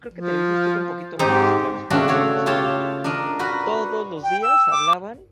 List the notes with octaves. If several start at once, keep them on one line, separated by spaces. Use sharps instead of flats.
F3
G#2 C4 D#4 G4
C#3 A3 C4 D4 F#4
F#4 A4 C#5
F4 G4 C#5 A5
D4 A#4 D#5
F#4 A#4 B4
G5
E6
D6